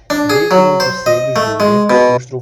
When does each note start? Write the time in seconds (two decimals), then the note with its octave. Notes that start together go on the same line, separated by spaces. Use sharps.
0.10 D4
0.30 G#4
0.51 F#3
0.80 C5
1.06 D#5
1.36 A3
1.60 G#3
1.90 B2